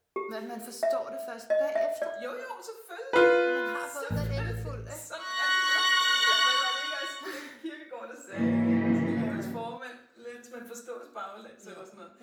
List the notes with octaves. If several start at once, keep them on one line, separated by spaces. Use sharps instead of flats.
G4
E5
D#5
E5
D5
F4 B4
A1
C#6 F#6 A#6
G#2 C#3 E3 F#3 A#3